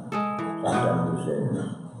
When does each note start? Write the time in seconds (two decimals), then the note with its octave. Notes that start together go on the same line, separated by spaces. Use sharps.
0.12 G#3 G#4 A4
0.39 E3
0.72 B2 B3 F#4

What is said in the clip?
Saddam Hussein.